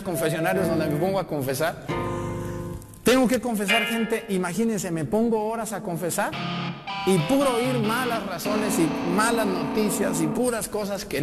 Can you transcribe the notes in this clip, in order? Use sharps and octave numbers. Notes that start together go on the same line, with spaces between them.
E5
D2 G2 F3
G#1 B2 D3 F3 A#4
G#4 A#4 D5 F5 G5 G#5
C#2 F3
G5 B5
E4 C5
G#3 F#5
C#3
D#4 A4
A3 B3 C#4